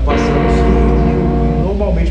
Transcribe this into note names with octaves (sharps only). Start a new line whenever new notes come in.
D3 F#3 A#3